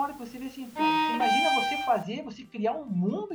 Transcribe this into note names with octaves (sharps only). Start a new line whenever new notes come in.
D#4
G5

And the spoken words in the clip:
A hora que você vê assim, cara, você imagina você fazer, você criar um mundo